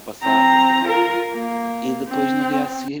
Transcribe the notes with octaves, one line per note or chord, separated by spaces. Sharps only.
C4 A#5
F4 A#4
A#3
C4